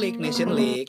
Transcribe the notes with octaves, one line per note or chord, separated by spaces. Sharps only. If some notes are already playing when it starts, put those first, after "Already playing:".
Already playing: A#3
B3
A#3
G#3
G#3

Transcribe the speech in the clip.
League, Nation League.